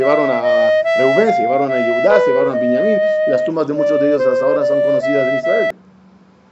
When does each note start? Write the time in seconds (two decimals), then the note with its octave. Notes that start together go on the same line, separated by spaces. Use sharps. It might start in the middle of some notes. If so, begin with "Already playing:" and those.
Already playing: E5
0.42 D#5
0.84 E5
1.26 F5
1.67 E5
2.09 B4
2.51 D#5
3.77 D5
4.18 C5
4.60 D5
5.02 E5
5.43 E5